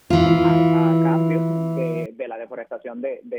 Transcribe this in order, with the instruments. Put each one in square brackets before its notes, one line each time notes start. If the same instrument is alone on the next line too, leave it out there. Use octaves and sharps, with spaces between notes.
[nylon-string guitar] E3 F4